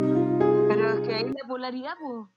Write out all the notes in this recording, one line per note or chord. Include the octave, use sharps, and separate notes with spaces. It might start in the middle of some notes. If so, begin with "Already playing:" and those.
Already playing: C3 G3 D#4
F4
G#4